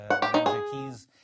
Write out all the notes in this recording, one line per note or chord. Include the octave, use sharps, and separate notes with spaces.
F#5
G4
D#4
G#4